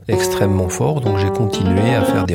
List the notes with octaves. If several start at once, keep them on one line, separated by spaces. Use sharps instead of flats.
F#3
G3
A3
A#3
C4
C#4
C4
C#4